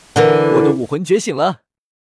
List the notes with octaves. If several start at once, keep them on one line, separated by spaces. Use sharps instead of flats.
D3 E3 A#4